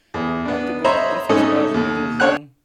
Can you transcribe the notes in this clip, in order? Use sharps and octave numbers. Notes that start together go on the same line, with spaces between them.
E2
B3 D4
C5 C#5 D#5 E5 A#5 B5
G#2 A3 C#4 D#4 A4 D#6
D#2
D4 A4 C#5 F#5 F#6